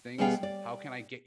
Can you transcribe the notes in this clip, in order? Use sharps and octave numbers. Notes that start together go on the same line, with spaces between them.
B2 G3 B3 G#4 F5 G5
D5